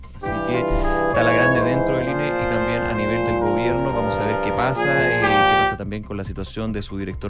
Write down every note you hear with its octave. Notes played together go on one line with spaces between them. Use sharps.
G2 E3 G4
F4
G#4
G#2 E3 C#5
C5
A#2 F3
A#2 F3 C5
A#4
G2 F3
A#2 F3 G#4
G4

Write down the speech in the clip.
Así que está la grande dentro del INE y también a nivel del gobierno. Vamos a ver qué pasa, eh, qué pasa también con la situación de su director